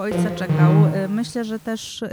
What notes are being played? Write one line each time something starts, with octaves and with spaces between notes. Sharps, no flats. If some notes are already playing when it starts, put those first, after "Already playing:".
F3
D#3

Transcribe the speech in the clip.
ojca czekał. Myślę, że też